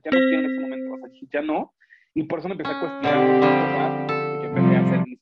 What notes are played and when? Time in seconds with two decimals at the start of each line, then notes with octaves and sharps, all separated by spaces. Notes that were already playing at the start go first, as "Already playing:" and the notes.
0.12 C4 C5 B6
2.65 C#4
3.04 B2 D3 C4 G4 D5
3.42 D3 F3 G3
4.09 A4
4.53 C3 F3 G3